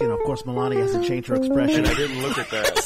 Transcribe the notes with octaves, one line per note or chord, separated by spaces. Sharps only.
A#4
A4
G#4
G4
F4
C4
C#4
D#4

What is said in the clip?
You know, of course, Melania hasn't changed her expression And I didn't look at that,